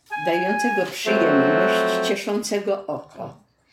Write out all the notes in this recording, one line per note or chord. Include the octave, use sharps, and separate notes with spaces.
G#5
F3 F#3 A3 C4 F#4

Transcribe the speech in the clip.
dającego przyjemność, cieszącego oko.